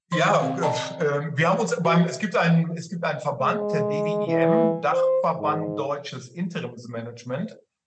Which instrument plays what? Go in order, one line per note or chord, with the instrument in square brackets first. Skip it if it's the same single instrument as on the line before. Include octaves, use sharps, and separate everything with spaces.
[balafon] D#3 C5 C6
C4 F5
D5 D#5 G5 A5 A#5
F#4 D#5
[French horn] G#3
E3
C5
G#2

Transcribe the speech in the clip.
Ja, äh, wir haben uns beim, es gibt einen, es gibt einen Verband, der DWIM, Dachverband Deutsches Interimsmanagement.